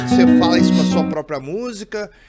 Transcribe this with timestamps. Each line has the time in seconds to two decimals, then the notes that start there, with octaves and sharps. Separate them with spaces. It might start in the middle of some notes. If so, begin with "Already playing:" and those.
Already playing: B2
0.11 B3
0.27 D#4
0.42 B3
0.58 F#3
0.75 D#4
0.91 C4